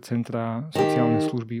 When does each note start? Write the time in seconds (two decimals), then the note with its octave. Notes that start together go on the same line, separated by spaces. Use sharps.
0.75 D#3 G4